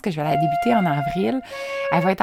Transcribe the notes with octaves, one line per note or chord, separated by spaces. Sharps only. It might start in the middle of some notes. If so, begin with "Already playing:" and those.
F5
C#5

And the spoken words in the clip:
que je vais la débuter en avril, elle va être